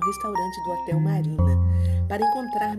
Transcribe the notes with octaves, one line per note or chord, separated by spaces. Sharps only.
D6
A#5
D#3
F2
G#5